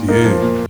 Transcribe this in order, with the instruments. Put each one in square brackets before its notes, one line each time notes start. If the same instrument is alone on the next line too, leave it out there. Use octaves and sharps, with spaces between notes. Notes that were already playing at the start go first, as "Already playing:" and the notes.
Already playing: [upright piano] A#2
[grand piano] A#3 A#4 [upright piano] D#4
[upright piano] F3
A#2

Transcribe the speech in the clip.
Yeah.